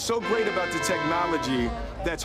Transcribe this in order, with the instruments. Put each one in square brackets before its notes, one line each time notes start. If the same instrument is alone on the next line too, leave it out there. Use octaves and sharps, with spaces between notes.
[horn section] B3 F4 [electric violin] A4 C5
[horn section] D3 E4
A#3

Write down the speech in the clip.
so great about the technology that's